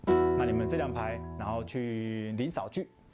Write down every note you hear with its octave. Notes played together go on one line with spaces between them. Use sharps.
E2 E4 F#4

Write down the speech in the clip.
那你们这两排，然后去领扫具；